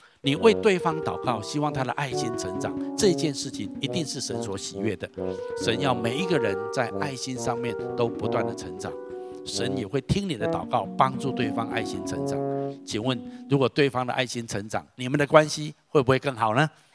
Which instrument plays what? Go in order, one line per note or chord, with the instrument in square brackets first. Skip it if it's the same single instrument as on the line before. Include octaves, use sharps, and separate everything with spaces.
[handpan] B4
[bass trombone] F#2 [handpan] A#4
[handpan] A#4
G4
G4
[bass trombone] A#2 [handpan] E4
[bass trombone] D3
[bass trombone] D3 [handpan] F#4
[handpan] E4
E4
F#4
[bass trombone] C#3 [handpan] C#4
[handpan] D4
C#4
[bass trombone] C#3
[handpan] D4
C#4
B3
A#3
[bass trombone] B2 [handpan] B3
[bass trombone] A#2 [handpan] G4
[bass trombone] G2
[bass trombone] F#2 [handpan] B4
[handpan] A#4
B4
A#4
[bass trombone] F#2 [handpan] D4
[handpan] F#4
G4
A#4
A#4
G4
[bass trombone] G2
[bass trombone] A#2 [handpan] A#4
[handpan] A#4
A#4
G4
[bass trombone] B2 [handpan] F#4
[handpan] B3
C#4
D4
E4
[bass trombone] A#2 [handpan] F#4
[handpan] E4
D4
F#4
G4
B4
F#4
D4
[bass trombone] G2
[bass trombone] E3 [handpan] D4
[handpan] A#3
F#3
G3
A#3
B3
C#4
D4
F#4
E4
E4
C#4
[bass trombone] C#3
[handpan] B3
A#3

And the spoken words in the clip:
你为对方祷告，希望他的爱心成长，这件事情一定是神所喜悦的。神要每一个人在爱心上面都不断的成长，神也会听你的祷告，帮助对方爱心成长。请问，如果对方的爱心成长，你们的关系会不会更好呢？